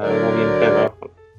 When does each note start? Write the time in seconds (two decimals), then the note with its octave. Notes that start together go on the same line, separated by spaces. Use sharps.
0.03 D3 F#3 A#4 D5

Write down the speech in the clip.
algo bien pedorro,